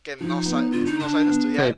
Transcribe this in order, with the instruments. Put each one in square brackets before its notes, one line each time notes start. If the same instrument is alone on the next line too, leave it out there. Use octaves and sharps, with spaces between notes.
[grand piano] F3 [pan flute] D#4
[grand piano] B3
[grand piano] D3 [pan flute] F4
[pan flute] D#4
[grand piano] D3 [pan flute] D4
[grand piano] B3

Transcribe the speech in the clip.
que no, sa- no saben Sí, estudiar.